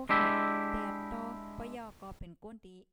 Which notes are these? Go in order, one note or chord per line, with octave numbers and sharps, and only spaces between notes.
G#3 D4 E4 G4 E5